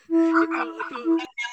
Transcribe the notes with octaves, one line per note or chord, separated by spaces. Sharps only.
E4
E4